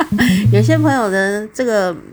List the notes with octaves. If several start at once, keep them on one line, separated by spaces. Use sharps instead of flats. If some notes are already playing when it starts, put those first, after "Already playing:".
G#3
B3
F#3
G#3
A#2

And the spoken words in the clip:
有些朋友呢这个